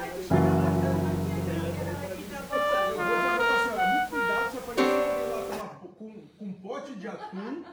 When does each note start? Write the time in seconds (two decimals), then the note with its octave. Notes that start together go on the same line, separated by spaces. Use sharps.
0.30 F#1 E3 F#3
2.52 D5
2.98 F4
3.39 A#4
3.77 F#5
4.12 A#4
4.77 B3 C4 D4 G4 C5 C#5